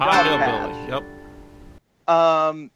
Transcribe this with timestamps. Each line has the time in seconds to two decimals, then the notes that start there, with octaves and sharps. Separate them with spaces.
0.12 G3 D4 F4 F#4 A4 C5